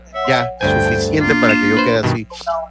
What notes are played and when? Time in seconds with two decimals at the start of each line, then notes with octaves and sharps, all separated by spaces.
0.14 C#5 E5 F#5
0.61 D2 G2 A4 C5 G5 G#5
1.21 A#3 D4 F4
1.77 B4 C5
2.03 G2 B2 D#3